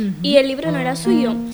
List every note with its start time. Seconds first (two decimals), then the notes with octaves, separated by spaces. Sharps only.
0.65 E3
1.04 A#3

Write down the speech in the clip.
y el libro no era suyo